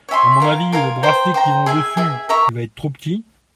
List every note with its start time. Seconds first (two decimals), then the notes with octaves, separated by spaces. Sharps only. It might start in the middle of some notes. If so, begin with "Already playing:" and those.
0.09 C#5 E5 G#5 C6
0.40 F4 A#4 F5 G#5
0.72 F4 A#4 F5 G#5
1.03 C5 G5 A#5
1.34 C5 G5 A#5
1.66 G#4 E5 G#5
1.97 G#4 E5 G#5
2.29 A#4 E5 A#5 C#6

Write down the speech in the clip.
à mon avis, le bracelet qu'ils ont dessus, il va être trop petit.